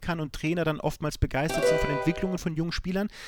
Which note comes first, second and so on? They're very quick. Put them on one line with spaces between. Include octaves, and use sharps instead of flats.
G4 E5 C#5 B4 D#5